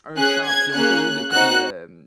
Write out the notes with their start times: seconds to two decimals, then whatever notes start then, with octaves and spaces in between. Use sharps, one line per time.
0.17 C#4 G#4 F#6
0.45 G#6
0.75 A#3 C#4 G#4 F#6
1.32 C4 D#4 F#4 F#6